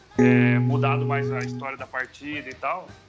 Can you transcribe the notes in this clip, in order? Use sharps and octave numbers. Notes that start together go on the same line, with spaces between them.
B2 G#4